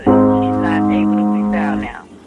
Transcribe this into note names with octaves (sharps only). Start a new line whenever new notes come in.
G#2 G#3 C4 D#4